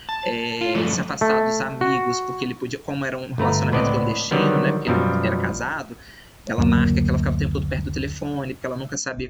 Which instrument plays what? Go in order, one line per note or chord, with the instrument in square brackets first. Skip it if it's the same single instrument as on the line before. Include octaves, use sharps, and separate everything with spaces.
[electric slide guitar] A5
F4
G2 F3 F#3 A3 A4 D5
[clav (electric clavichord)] A3
F#4
G1 A3 B4 A#5
C#2 A2 B3 C4 D5 D#5
D3 D#3 F#3 G3 B3
F#2 B2 F3 G3
[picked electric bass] F#1 D2 F#3 A#3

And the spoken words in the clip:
é, se afastar dos amigos, porque ele podia, como era um relacionamento clandestino, né? Porque ele era casado, ela marca que ela ficava o tempo todo perto do telefone, porque ela nunca sabia